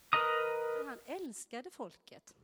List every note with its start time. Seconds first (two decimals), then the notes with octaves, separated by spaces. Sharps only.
0.13 A#4 B4 D#5 A#5 D#6